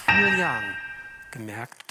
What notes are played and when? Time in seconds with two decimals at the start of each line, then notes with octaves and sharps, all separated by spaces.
0.08 G6 A#6 D7 E7 F7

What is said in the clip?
vielen Jahren gemerkt,